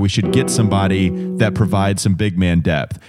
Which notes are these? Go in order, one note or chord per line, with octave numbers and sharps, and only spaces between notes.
F#3 B3 E4 G4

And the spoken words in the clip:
We should get somebody that provides some big man depth.